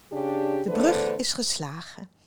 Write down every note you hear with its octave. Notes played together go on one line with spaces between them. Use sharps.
C#3 D4 G4
E2 D3 A3 D4 B4 C5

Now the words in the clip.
De brug is geslagen.